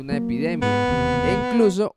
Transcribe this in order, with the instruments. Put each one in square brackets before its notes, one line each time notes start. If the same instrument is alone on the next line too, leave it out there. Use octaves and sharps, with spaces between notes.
[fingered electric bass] F#3 A#3
[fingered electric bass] G#2 G#3 [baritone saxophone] B3
[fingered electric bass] E1 D#2 C3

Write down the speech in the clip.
una epidemia. E incluso